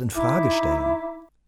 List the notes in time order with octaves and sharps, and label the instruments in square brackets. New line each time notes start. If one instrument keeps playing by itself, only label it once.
[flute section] D#4 E4 E5 D6